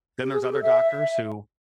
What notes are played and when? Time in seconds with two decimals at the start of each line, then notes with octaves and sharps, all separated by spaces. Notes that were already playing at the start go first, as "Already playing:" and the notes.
0.22 G4
0.32 G#4
0.42 G4
0.52 A4
0.62 E5